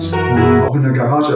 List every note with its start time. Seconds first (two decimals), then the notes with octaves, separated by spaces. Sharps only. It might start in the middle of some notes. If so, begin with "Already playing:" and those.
Already playing: F#2 E3
0.12 F#4 A#4
0.36 F#2 E3 E4 G#4